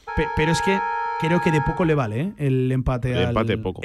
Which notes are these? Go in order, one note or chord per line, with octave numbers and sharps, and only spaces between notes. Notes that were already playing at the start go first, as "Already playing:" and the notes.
A4 A#4 G#5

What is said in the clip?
pero es que creo que de poco le vale ¿eh? el empate, al, empate poco.